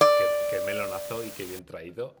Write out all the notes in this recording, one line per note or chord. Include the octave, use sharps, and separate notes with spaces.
D5